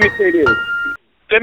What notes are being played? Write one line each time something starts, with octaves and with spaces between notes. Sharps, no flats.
A#6
F6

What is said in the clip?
me say this. Let